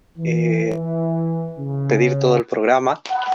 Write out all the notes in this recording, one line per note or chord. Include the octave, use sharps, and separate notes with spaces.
E3
E3
C#3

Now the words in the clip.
Eh, pedir todo el programa.